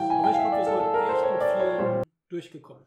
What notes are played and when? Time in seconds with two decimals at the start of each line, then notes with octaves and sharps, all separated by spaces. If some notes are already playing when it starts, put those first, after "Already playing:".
Already playing: A2 E3 G3 F5 G5
0.10 G#5
0.24 G5
0.34 F5
0.39 E5
0.52 D5
0.67 A4
0.80 A4
0.94 A#4
1.09 C5
1.23 C#5
1.41 D5
1.60 C#5
1.78 A#2 G3 C4 C5